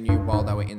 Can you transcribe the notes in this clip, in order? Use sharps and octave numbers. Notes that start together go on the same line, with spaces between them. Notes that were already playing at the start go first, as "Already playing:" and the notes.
G2
G#2